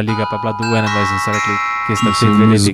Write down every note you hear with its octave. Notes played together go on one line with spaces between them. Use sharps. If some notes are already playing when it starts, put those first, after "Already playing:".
G#5 B5 D#6 F6 F#6
G#5 F6 G6 E7
C6 C#6 E6 F#6 A#6 B6
E6 A#6 C7 D7 D#7
C#6 E6 F7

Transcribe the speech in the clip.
liga pa je bila do 21 in so rekli, kje sta te dve leti,